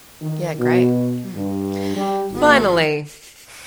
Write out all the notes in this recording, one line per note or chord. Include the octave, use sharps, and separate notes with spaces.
D#3
B2
G2
G3
G#1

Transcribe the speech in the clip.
Yeah, great. Finally,